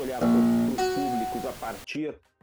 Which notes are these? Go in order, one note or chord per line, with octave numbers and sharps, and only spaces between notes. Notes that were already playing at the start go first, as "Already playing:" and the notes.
A#1
F#4